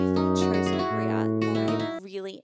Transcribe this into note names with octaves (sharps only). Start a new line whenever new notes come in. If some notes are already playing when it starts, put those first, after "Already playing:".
Already playing: F#2 C#4 F#4
D#4
F#4
F#4
G#4
E4
F#4
A2
F#4
E4
D#4
E4